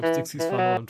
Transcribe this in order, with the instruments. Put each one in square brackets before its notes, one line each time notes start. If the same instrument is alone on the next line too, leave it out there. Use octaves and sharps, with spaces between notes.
[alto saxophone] E3
E3
G3
F#3